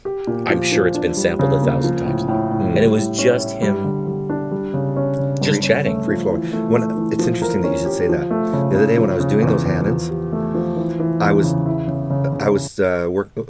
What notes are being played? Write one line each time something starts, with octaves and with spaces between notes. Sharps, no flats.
G4
A#2
F3
F3
D4
G3
C#3
A#3
F3
A2
A2
A2
G3
A2
C#4
E4
G3
D3
G3
D4
G3
C#3
C#4
C#3
G2
C#4
A3
F3
E3
A3
A3
E3
F3
A#4
C#4
G4
F3
A3
C#3
C#3
F3
C#3
E2
E2
F3
G4
A3
F3
E3
E3
E2
C#3
E4
C#3
C#3
C#3